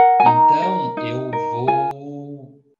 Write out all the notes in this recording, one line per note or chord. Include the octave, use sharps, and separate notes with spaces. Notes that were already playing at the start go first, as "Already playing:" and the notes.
Already playing: A#4 F#5
G#5
D#4 A#5
A#4
D#4
A#4
F4 G#5